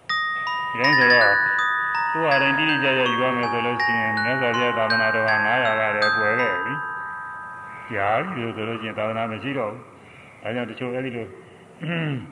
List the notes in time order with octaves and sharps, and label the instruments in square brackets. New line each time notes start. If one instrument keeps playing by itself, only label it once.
[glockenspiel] D#6 A#6
B5
B5 A#6
A6
G#6
A6
F#6
D#6
A#5
A#5 G#6
G6
C#6
G#5
G#5 A#6
F#6
C6
G6
A5 G#6
E6
D#6 G6
B5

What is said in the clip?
ဒီတိုင်းဆိုတော့ သူ့ဟာတိုင်းတိတိကျကျယူရမယ်ဆိုလို့ရှိရင်မြတ်စွာဘုရားသာသနာတော်ဟာ900ကလည်းကွယ်ခဲ့ပြီ ကြားပြီလို့ဆိုလို့ရှိရင်သာသနာမရှိတော့ဘူးဒါကြောင့်တချို့အဲ့ဒီလို